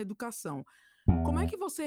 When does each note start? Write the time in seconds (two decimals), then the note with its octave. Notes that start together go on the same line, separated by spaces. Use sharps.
1.08 E2